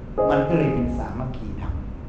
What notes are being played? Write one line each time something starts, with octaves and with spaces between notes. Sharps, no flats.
G#4 C5 D#5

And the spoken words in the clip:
มันก็เลยเป็นสามัคคีธรรม